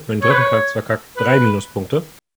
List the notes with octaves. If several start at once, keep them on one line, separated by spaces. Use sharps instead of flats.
C#5
B4
C#5
B4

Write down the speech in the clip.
Wenn man den dritten Platz verkackt, drei Minuspunkte.